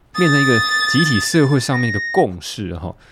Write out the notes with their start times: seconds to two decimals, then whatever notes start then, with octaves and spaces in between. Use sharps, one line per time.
0.15 D#6 A6
1.73 A#6